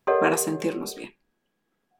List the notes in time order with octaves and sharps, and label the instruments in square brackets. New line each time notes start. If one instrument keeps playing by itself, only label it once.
[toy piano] G4 A4 A#4 C#5 D#5 F#5